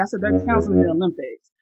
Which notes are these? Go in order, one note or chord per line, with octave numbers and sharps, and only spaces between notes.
F#2
E2
F#2